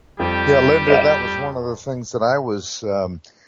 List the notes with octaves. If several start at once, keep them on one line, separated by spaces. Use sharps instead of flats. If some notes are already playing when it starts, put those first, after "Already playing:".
F2 G3 G4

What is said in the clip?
Yeah, Linda, that was one of the things that I was, um,